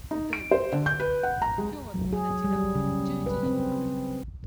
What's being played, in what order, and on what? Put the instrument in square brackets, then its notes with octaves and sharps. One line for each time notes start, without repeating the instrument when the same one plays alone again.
[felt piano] D#4
D7
C5
D3
G6
B4
F#5
A#5
G#3
[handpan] F#3
G#4
G3
C#3
B4
C4